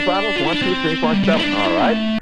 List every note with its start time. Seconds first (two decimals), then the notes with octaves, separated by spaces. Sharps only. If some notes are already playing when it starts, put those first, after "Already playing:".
Already playing: D4
0.36 F4
0.44 E4
0.53 D4
0.62 C4
1.03 A#3
1.13 G3
1.24 G3
1.33 A3
1.39 E4
1.43 D4
1.65 E4
1.86 A3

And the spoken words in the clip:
bottles? One, two, three, four, seven. All right.